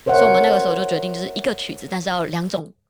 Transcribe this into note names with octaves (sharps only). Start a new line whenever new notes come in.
A#4 C5 C#5 E5 F#5